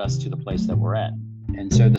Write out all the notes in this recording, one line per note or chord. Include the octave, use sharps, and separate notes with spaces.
C3 D#3
F#3 A3
A2
D4
B2 G#3